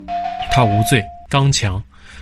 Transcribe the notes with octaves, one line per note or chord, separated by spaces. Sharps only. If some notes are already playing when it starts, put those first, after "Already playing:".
Already playing: F#3 D4
F5
F#5
F#5
F5
E5
F5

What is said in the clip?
他无罪刚强，